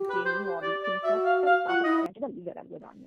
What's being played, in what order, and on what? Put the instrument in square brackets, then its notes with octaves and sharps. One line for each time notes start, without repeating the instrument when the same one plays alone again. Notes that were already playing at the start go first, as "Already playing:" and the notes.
Already playing: [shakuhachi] G4
[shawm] B4
C5
D5
D5
[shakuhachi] F#4 [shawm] E5
[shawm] F5
F5
[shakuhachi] F4 [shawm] F#5
[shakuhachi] E4 [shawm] D#5